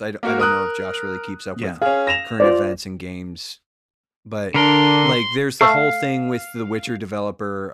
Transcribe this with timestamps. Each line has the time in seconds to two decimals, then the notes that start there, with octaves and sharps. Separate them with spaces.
0.23 A#3 F#4 A#4
0.39 A#4 D#6 F#6
1.82 C#4 G#4 F5
2.07 A#6 E7 F7
2.40 F4 C5 D5
4.54 D3 D4 A#4 C6
5.61 A3 F5